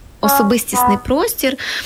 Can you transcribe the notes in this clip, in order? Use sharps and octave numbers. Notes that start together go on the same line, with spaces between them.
C#4
B3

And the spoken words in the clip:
особистісний простір,